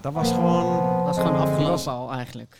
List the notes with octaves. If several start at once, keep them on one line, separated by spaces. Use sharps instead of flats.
A#1 F3 A#3 B3
F#1 D3 G#3 C4